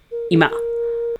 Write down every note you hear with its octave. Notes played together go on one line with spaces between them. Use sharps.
A#4
A4
A#4